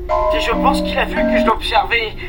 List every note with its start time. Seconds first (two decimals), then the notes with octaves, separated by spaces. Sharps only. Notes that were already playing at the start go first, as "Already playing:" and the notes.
0.09 D#5 F5 A5 B5 C6
0.51 F#3 C4 D#4 D5
1.16 A#3 B3 C#4 D#5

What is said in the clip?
Et je pense qu'il a vu que je l'observais.